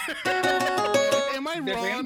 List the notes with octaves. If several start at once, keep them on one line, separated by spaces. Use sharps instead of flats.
C#4 F#4
C#4 F#4
C#4 F#4
G#3 G#4
G#3 C#5
C#4 C#5